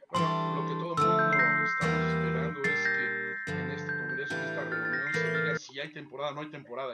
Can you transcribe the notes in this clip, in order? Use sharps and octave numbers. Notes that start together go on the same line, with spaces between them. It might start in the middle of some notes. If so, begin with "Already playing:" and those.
E3 G3 D4 A4 C6
D3 F3 A3 E6
G6
C7
G6 A#6
E2 E3 G3 A#3 F4
A#2 G3 D4 A6 C7
G6 A#6
G2 D3 F3
G6
G6
A2 E3 G3 D4 F4 G6
F6 A6
A6
G6 A#6
C7
A2 E3 A#3 G6 A#6
F6 A6